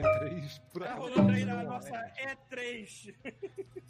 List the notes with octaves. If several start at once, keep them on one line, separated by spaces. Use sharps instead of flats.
G2 D#5 D#6 D7
A2 C3 G3 D4 E4